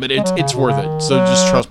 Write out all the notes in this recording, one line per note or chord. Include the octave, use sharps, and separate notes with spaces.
G#3
F#3
C#3
B2
C#3
D#3
F#3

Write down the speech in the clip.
But it's it's worth it. So just trust